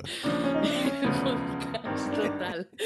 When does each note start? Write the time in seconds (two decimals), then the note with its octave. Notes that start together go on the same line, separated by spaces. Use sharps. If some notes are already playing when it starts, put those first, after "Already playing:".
0.23 D#2 C#3 F3 D4
0.44 C#4
0.54 D#4
0.64 D4
0.75 C4
0.85 C#4
1.04 E1 D2 C#3 F3 B3
1.85 G#1 G2 D#3 C4
2.12 D4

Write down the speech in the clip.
el podcast, total.